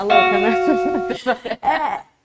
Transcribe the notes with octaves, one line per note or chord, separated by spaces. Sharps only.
F#4 F5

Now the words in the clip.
A louca, né? é,